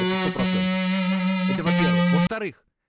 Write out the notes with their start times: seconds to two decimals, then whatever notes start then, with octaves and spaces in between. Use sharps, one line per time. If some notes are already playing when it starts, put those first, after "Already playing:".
Already playing: F#3
0.39 F#3
1.66 F3